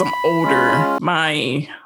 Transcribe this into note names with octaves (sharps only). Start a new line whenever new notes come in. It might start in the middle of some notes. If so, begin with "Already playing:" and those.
Already playing: B5
G#3 C#4 F4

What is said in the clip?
I'm older, my